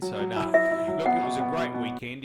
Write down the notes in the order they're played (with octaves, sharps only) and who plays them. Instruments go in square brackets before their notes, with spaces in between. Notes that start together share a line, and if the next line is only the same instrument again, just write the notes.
[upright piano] F#3
F#3
E4
[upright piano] E4 [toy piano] E5
[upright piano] E4
F#3
[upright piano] B3 [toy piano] F#5
[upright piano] B2
B3
B2
B2